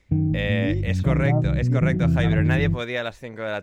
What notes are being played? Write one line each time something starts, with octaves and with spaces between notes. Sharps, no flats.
F#2 D#3
A1
A2
G1
F#2
C2 D#3 F#3
B2
C2
B2
F#1 D#3 F#3
D#3
E2 C3 E3
G1 E3
F#2 D#3 F#3
G1 E3